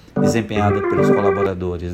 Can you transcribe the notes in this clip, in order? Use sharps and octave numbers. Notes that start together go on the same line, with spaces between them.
D3 G3 B3
G2 G#4
G4
F4
D3 G3 B3 G4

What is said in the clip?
desempenhadas pelos colaboradores.